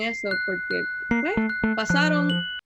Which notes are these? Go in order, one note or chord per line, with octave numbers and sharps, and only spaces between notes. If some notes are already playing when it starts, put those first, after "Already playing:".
Already playing: C7
F#6
F#6
A#3 C7
A3
F#6
A3
F3 F#6
F#7